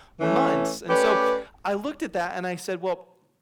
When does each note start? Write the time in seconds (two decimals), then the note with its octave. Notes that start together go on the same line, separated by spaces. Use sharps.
0.21 E3 A3 C#4
0.88 A3 C#4 G4 B4 D5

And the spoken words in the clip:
months. And so I looked at that and I said, well,